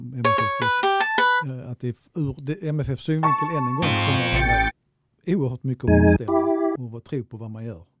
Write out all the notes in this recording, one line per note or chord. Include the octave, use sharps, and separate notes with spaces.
C#5
C#5
B4
G4
A5
B4
A5 C#6
G#2 C4 F4
A1 G5 A6 C#7
F2 G#3 D#4 G#5
E4 G4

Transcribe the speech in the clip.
MFF. Och eh, att det ur MFFs synvinkel än en gång kommer att handla oerhört mycket om inställning och tro på vad man gör.